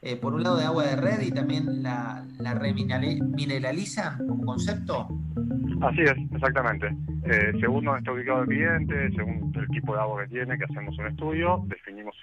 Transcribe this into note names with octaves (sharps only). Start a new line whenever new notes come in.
A#2 A#3
A#3
C3 C4
D3 D4
C3 C4
A#2 A#3
C3 C4
C3 C4
D4
C3 C4
C3 C4
A#2 A#3
A2 A3
G2 G3
G2 G3
C3 C4
D3 D4
C3 C4
D3 D4
C4
A#2 A#3
A2 A3
F2 F3
D#2 D#3
A#2 A#3
C3 C4
D#2 D#3
F3
D#2 D#3
D3
C3
D3
D#2 D#3
D3
D3
D#2 D#3
D3
D#2 D#3
F2 F3
G2 G3
A2 A3
A#2 A#3
D4
C3 C4
A2 A3
G2 G3
D#2 D#3
F2 F3
G2 G3
F2 F3
D#2 D#3
D3
C3
D3
C3
C3
D3
D3
D#2 D#3
D3
D3
F2 F3
G2 G3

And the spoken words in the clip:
eh, por un lado de agua de red y también la, la remineralizan como concepto? Así es, exactamente. Eh, según dónde está ubicado el cliente, según el tipo de agua que tiene, que hacemos un estudio, definimos